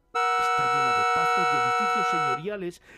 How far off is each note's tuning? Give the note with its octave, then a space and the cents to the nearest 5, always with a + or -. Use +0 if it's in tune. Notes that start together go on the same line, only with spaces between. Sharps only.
A#4 +25 F#5 +0 E6 +0